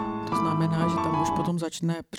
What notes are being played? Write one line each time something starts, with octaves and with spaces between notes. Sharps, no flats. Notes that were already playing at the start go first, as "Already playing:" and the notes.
Already playing: A2 G#3 A5 C#6
G#2 E3 A3 B5 D6
F#2 E3 A3 B5 D6
A5 C#6
G#5 B5
D3 G#3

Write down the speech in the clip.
To znamená, že tam už potom začne